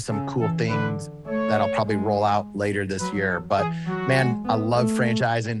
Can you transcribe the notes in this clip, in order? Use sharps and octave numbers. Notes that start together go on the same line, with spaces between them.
C#3 A4
E3 A4
D3 B4
A3 C#5
G#3
F#3 B4
A4
E3 G#4
F#3 F#4
G#3
B3
A3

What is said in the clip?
some cool things that I'll probably roll out later this year. But man, I love franchising.